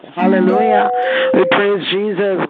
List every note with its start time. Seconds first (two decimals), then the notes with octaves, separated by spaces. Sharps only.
0.19 G3 A#3 D4
0.49 B4 F#5
1.03 C5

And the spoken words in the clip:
Hallelujah. We praise Jesus.